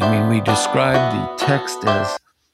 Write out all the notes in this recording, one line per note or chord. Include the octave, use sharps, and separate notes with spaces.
B3 D4 G4 C5 E5
G3 B3 D4
B3 F#4 B4 E5
B3 F#4 A4
D4 G4 C5 E5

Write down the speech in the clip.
I mean, we describe the text as